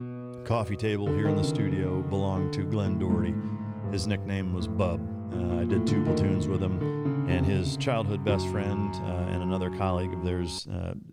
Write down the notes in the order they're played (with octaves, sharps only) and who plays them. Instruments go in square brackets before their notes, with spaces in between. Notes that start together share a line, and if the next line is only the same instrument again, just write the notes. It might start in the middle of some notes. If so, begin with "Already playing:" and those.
Already playing: [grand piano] B2
D3
D#3
C#3
D3
D3
A2
G#2
G2
A2
A#2
A#2
A2
D3
D#3
D3
C#3
C3
F#2